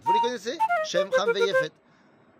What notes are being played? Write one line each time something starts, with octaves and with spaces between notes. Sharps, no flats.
A#5
A5
F5
D#5
D5
C5
A#4
A#4
C5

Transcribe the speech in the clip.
Vous les connaissez? Shem, Ham, et Yafet.